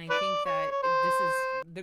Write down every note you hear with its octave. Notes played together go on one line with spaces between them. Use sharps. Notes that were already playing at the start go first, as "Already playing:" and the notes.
B4 D5
C#5
C#5
C5